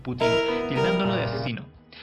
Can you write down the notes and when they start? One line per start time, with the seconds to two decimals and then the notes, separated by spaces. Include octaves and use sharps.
0.20 E4 A#4
0.48 B3
0.76 G3 A#4
1.04 A#2
1.32 C#3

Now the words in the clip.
Putin, tildándolo de asesino.